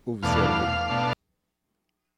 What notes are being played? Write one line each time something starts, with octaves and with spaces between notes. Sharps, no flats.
E2 B2 A3 D4 F5
B2 A3 D4